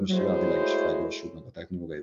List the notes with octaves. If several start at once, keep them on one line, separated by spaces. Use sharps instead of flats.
G#3 A3 E4 F#4 C5 C#5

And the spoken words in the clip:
most mm. a világ is felgyorsult, meg a technológiai